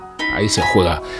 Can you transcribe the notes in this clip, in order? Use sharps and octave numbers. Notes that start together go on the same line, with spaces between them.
D#4 B5
G#5 A#5 B5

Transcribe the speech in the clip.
Ahí se juega